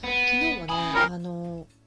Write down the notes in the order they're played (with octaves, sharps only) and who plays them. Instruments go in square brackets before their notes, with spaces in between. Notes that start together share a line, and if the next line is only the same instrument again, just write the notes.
[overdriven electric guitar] B3
[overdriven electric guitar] C#4 B5 [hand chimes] G#5 D#6
[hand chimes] F4 G#5 [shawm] A#4 [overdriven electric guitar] C#5 G5